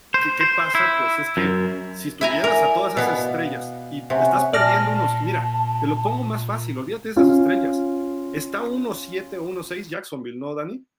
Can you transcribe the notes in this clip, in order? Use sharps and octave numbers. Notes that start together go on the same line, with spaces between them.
C5
C5
E4
F#2
E4 G#5 A#5
A#4 D5 G#5
B2 B3 F5 F#5
C3 C#4 F#5
A#2 D5 A5 F6 A#6
C#4 F4